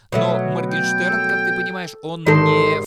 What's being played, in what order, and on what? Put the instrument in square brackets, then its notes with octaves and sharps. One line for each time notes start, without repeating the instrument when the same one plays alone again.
[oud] B2 F#3 A3
[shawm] G5
[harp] A4
[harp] G#1 D#3 G4 [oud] D#4 A4 [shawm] C6